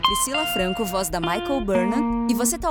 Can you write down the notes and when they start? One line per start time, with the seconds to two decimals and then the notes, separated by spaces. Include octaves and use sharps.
0.04 C6
0.34 F5
1.24 F4
1.75 A#3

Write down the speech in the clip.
Priscila Franco, voz da Michael Burnham, e você está